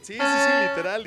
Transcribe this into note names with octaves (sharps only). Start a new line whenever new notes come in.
C#4 A5